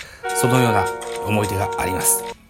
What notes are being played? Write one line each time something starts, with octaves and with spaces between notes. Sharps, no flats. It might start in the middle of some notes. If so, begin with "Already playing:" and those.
A#2 F3 F#4 A#4
F#4 A#4
A#2 F#3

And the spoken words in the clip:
そのような思い出があります。